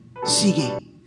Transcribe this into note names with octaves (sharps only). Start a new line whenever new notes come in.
B4
B2 G3 D4 A4
B2 G3 D4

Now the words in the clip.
sigue.